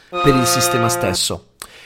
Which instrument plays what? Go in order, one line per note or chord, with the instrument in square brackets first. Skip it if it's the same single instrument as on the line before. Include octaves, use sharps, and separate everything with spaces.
[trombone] F3 [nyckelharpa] D#6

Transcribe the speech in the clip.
per il sistema stesso.